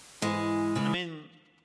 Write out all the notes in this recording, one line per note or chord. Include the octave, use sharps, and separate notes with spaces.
G#2 E3 G#3
C#3 E3